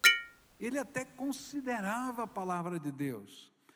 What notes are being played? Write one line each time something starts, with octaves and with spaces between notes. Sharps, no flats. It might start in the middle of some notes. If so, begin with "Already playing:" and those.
F6 A6 A#6 C#7 D7 F#7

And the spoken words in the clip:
Ele até considerava a palavra de Deus,